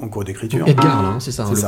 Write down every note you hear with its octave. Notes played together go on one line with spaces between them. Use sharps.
C#3 A#5 E6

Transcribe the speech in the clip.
en cours d'écriture. Edgar, là, hein, c'est ça, hein, le ça.